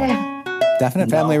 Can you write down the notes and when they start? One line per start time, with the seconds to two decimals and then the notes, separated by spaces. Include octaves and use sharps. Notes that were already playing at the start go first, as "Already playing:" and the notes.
0.09 C#4
0.46 F#4
0.61 E5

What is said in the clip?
at him. Definite family No.